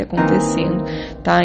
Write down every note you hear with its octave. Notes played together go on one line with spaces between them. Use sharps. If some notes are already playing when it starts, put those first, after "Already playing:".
D#3 E3 A#3 C4 D#4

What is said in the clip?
acontecendo, tá?